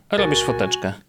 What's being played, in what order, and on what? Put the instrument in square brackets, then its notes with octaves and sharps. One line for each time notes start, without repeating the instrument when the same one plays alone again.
[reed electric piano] C2 A#4 A6 [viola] F#4 G#5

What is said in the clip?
Robisz foteczkę.